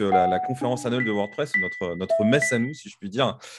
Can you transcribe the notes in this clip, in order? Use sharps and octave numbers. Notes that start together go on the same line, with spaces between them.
F#5
D4
B6
B6
E5
B6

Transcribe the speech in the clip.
euh, la, conférence annuelle de WordPress, notre, notre messe à nous, si je puis dire,